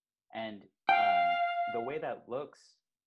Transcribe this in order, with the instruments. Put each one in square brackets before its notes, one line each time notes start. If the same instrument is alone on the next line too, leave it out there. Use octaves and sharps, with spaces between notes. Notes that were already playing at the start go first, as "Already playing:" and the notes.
[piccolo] F5 [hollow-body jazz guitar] G5